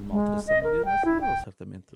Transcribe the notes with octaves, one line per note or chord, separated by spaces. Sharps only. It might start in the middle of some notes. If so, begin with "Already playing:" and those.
G#3
D#5
A#4
G5
E4
G5